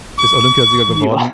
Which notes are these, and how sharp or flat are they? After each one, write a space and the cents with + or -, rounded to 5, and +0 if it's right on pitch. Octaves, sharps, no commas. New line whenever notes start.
C#6 +40